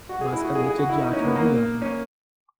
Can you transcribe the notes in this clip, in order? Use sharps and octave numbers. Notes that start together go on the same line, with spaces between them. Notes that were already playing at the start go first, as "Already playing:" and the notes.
F#4
G#4
E4
F#4
G#4
G#4
F#4
E4
D#4
C#4
A#3
B3
A#3
C#4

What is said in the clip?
basicamente é de acne vulgar, né?